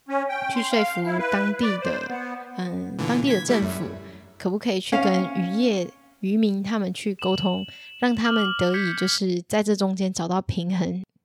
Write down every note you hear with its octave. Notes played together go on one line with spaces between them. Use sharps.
C#4
G5
C6
F5
E4
B4
D5
C5
B3
A#2 D3 E3
G#6 B6
G3 A3 E4
F#2
C#4 F5
E7 F#7
D6 F6 F#7
G6 G#6 B6 C#7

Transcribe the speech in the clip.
去说服当地的嗯当地的政府，可不可以去跟渔业渔民他们去沟通，让他们得以就是在这中间找到平衡。